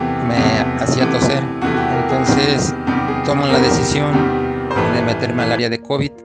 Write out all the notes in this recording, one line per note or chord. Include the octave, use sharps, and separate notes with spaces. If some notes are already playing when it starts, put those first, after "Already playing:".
Already playing: E2 C3 E3 A3 G4
E2 C3 E3 A3
E2 C3 E3 A3
E2 C3 E3 A3 F#4
G4
A#4
G#4
E2 C3 D#3 G3
E2 C3 D#3 G3 G4
G#4
G#4
E2 C3 D#3 G3 A#4
E2 C3 D#3 G3
C5
A1 G2 E3 A3 B4
E3 A3